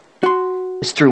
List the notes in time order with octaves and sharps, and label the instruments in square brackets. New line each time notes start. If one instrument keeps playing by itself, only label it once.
[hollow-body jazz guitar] F#4 C6